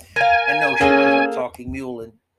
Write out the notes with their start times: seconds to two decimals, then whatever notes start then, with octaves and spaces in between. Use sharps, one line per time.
0.16 A#4 F5 G#5
0.81 A#3 C#4 G#4 A4